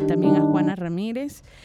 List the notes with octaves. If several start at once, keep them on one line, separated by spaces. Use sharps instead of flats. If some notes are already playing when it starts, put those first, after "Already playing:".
Already playing: D#3 G3 D4 G4
D#3 G3 D4 G4